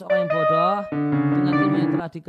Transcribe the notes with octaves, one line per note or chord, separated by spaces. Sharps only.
D5
D#5
D3
C#3
D3
D#3 D5
E3